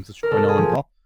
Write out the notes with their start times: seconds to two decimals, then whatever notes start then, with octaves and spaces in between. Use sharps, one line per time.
0.23 A#4
0.31 C3 A4
0.49 G#4
0.58 F3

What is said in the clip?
ça tu peux lire en même temps.